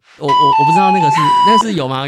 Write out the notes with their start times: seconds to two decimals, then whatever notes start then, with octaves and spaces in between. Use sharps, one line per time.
0.28 B5
0.53 A5
0.76 G#5
1.00 A5
1.18 C6
1.24 B5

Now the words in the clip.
我我我不知道那个是那是有吗？